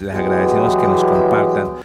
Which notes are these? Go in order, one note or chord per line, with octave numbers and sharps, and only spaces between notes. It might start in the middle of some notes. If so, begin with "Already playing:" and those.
E2 E3 F#3 G#3 B3 G4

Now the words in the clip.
les agradecemos que nos compartan